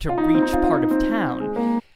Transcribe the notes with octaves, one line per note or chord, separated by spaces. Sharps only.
F4
D#4
C4
D#4
F4
F4
D#4
C4
G#3
A#3